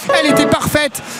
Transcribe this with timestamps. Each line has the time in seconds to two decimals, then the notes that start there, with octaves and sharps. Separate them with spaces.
0.09 C#5
0.28 C#3 E3 A3 D4 E5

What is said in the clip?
Elle était parfaite.